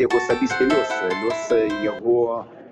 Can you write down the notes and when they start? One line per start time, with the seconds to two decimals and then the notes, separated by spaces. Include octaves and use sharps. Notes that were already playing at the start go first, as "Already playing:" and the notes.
0.10 F#4 A5
0.30 A4 G5
0.50 C5 F#5
0.70 A4 E5
0.90 E4 F#5
1.10 A4 C6
1.30 E4
1.50 E4
1.70 C5